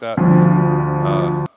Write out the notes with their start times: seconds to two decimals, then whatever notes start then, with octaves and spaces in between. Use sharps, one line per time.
0.17 D2 F3